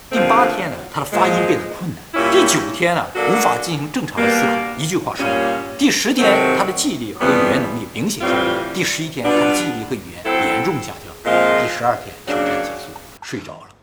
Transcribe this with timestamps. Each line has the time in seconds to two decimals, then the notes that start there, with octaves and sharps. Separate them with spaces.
0.11 D#2 D3 F3 A3 C4
1.13 A#2 F3 G#3
2.14 A#2 G3 A#3 C#4 E4
3.15 F#3 A#3 D4 F#4 A4
4.17 B2 G3 A#3
5.17 A#2 G3 A#3 C#4
6.19 C3 D#3 F#3 A3 C4
7.20 F2 C#3 E3 G3 B3
8.21 A2 E3 G3 C4 F4
9.23 B2 G3 B3 D4 F4
10.24 F#3 A3 C4 E4 A4
11.25 A#2 F3 G#3 C4 F4
12.26 C#3 F#3 A#3 D4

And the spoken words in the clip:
第八天呢，他的发音变得困难。第九天呢，无法进行正常的思考，一句话说不完。第十天，他的记忆力和语言能力明显下降。第十一天，他的记忆力和语言严重下降。第十二天，挑战结束，睡着了。